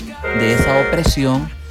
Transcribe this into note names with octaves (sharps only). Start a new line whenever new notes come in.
F#3 G#3 A#4 C5